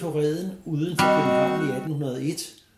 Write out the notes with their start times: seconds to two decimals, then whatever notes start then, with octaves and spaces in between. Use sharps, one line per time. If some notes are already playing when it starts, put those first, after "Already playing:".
0.99 G3 C4 F#4 D#5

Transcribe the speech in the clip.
på Reden uden for København i 1801